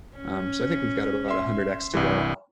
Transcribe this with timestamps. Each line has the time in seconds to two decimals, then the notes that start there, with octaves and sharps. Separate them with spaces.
0.17 C#4
1.28 E5 C6
1.93 C2 G2 E3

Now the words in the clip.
Um, so I think we've got about 100x to go